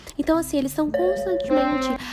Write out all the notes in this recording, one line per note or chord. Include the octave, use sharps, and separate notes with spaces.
C#5
C4